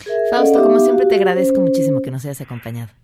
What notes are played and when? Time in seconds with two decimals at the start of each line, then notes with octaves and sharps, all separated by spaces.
0.06 G#4 A#4 E5
0.37 C#4 A4 D5 D#5 F5 F#5
0.54 B3 D#4 G4 E5 F5 D6
0.90 F#4 G4 F5
1.33 C#4 C5